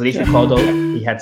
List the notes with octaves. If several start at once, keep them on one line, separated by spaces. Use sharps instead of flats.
E2 C3 D4
D#3 E4